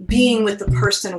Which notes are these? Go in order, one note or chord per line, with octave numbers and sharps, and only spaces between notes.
G#3
B2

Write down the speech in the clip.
being with the person